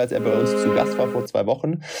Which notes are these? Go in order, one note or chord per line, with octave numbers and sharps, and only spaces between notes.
G#3 C4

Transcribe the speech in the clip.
als er bei uns zu Gast war vor zwei Wochen.